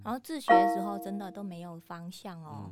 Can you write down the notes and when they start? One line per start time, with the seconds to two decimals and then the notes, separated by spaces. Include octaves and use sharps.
0.48 E4 A#4 F5 C#6